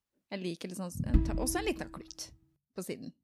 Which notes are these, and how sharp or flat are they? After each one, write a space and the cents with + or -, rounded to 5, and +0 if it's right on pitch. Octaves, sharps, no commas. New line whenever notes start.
E4 -35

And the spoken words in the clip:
Jeg liker litt sånn en Også en liten klut på siden.